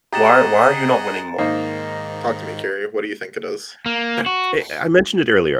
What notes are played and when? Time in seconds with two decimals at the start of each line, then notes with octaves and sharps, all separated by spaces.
0.13 G4 G#4 D#5 F#5 A#5 A6 E7
1.38 G#2 D#3 A#3 D#4 C5
3.86 A#3
4.26 F#4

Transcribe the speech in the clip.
Why? Why are you not winning more? Talk to me, Carrie. What do you think it is? I- I mentioned it earlier.